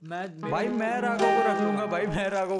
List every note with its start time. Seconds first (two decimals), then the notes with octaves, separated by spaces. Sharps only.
0.43 G#3
1.19 G4 D#5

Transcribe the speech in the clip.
मैं भाई मैं राघव को रख लूँगा भाई मैं राघव